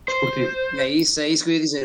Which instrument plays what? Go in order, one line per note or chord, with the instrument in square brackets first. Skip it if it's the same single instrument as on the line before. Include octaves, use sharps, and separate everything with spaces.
[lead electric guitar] C5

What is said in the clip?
Desportivo. É isso, é isso que eu ia dizer.